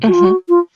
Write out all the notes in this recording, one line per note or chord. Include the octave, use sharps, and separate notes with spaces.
F#4
F4
F#4
F4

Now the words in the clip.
Mhm.